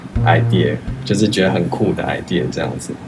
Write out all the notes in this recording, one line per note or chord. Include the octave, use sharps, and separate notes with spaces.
A#2
C3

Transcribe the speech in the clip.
idea，就是觉得很酷的 idea 这样子。